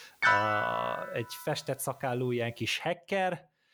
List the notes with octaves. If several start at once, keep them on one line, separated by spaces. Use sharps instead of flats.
B5 E6 F#6 G6 A6 C#7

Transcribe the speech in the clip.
a, egy festett szakállú ilyen kis hacker,